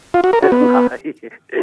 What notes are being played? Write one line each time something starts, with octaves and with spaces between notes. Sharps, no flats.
F4
F#4
A#4
F#4
B3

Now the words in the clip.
Nei.